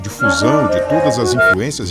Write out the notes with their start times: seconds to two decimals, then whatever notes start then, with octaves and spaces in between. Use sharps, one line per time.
0.19 C#4 D4 F6
0.39 D4 D#4 D#5
0.67 C5 D#5
0.88 C5 C#5 D#5 G#5
1.18 F#4
1.37 A#4 E5 F6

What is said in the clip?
de fusão de todas as influências